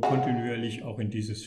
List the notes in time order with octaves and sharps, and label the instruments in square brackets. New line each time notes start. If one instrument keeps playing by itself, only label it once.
[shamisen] C#3 F#4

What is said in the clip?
kontinuierlich auch in dieses